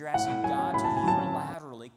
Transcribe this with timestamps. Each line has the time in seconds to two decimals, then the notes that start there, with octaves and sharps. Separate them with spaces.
0.14 A2 F#5
0.30 A2
0.43 F#3 G#5
0.58 C#4
0.73 A2 B5
0.84 A2 A5
0.97 G#5
1.03 F#3 A5
1.18 C#4